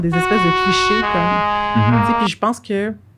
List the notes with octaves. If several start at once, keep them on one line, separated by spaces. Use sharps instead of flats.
F#4
G#3
A#3